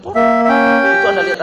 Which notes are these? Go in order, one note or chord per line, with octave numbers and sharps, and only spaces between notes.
A#3 E5
E5
C#4 G5
G4
G4